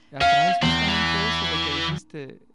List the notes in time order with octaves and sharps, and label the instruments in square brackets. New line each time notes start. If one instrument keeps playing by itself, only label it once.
[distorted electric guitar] C#4 [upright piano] F5
[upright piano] E2 F#7 [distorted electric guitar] C4
[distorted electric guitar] E3